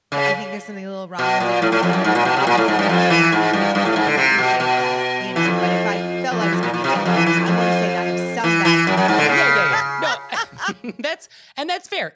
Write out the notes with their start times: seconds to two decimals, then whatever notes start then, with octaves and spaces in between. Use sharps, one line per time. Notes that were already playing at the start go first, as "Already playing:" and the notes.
0.12 C#3
1.19 B2
1.40 A#2
1.62 A2
1.72 A2
1.83 F2
1.93 F#2
2.04 G#2
2.15 A#2
2.25 B2
2.37 C3
2.47 A#2
2.58 A2
2.68 G#2
2.79 G2
2.89 F2
3.10 E3
3.32 G#2
3.53 G2
3.75 G2
3.85 A2
3.96 G#2
4.07 D3
4.17 C3
4.38 B2
4.60 B2
5.36 E3
5.45 F2
6.31 F2
6.41 E3
6.53 F2
6.63 A#2
6.74 A#2
6.84 C3
6.95 G2
7.05 F2
7.16 E3
7.26 E3
7.37 F2
7.48 F2
8.44 E3
8.65 E3
8.87 F#2
8.97 F#2
9.08 G#2
9.18 D3
9.29 C#3